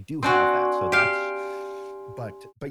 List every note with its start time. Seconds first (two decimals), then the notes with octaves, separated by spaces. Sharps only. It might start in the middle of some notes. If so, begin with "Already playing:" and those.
0.23 C4 D4 F#4 G#5 C6
0.92 G4 F5